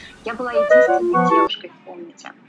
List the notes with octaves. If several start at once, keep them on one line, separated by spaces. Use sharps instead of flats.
D5
B4 D#5
F4 C#5 D5 F#5
F4
F3 B3 B4 F#5 C#6
E4 F4 G4 B4 A5 C#6